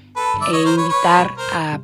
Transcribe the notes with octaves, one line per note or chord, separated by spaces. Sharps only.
A4 B4
D5 E5
C#5 D#5
A#4 C5
B4 C#5
B4 C#5
A#4 C5